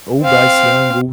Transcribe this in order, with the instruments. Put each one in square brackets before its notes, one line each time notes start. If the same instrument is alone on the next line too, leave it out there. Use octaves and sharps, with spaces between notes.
[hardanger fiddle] C4 F5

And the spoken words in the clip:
ou Bryce Young ou